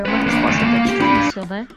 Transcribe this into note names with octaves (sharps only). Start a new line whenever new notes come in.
C#4 B4
A#3 D4
D2 A3
A#3
G4
D4 B5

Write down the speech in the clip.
é uma resposta até difícil, né?